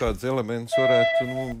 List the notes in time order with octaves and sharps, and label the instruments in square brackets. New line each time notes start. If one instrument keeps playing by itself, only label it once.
[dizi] E5